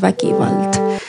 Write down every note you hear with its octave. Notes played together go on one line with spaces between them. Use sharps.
B4
G3 A4
A4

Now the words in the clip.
vägivald.